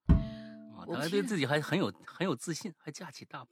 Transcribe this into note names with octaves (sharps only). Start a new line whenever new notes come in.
A3 D4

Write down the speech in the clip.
啊，我他还对自己还很有很有自信，还架起大炮。